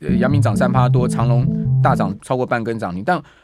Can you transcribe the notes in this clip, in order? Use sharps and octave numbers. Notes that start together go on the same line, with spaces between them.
F#3 A3
A2
F#3 A3
C3
E3 A3
C3
E3 A3
C3
E3 A3